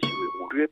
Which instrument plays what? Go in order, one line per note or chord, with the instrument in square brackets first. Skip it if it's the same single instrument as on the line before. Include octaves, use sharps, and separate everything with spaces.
[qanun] C#6